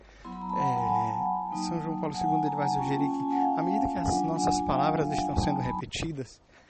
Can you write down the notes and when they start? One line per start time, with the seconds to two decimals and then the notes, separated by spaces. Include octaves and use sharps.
0.24 F#3 B3 E4 C6
0.32 B5
0.42 A#5
0.49 A5 B5
0.59 F#5
0.69 G5
0.78 G#5
0.87 G5 A5
1.52 F#3 A#3 D#4
2.14 F#5 G#5
2.43 A5
2.47 G#5 A#5
2.78 A#3 C#4 F4 G5 A5
3.11 G#5
3.20 A5
3.31 F#5 G#5
3.41 F5 G5
3.74 F5 G5
4.05 F#3 A#3 D4 F4 F#5 G#5
4.37 F#5 G#5
4.69 F5 G5
5.23 G#5
5.32 F#3 B3 D#4 G5 A5
5.63 A5 B5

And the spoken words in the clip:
É, São João Paulo II ele vai sugerir que, à medida que as nossas palavras estão sendo repetidas,